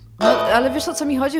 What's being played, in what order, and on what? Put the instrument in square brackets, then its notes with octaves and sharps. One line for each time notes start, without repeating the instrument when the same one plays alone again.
[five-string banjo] G#3 A3 B4 D#5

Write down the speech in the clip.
No, ale wiesz o co mi chodzi?